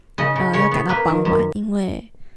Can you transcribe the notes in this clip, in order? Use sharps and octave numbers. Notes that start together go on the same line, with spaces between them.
C#3 D#5
C#3
C#3 C#5
B3
A#3 B4
D#3
F#2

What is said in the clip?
呃，要改到傍晚，因为